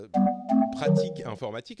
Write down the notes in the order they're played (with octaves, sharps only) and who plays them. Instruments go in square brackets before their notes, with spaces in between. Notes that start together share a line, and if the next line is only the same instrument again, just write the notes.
[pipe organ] G3 B3
A3 C4
D#3 F#3